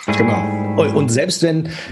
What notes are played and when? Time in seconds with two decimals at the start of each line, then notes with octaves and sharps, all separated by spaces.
0.08 G#2 G3 A3 E4 G#4 G#5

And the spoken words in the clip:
Genau. Und selbst wenn,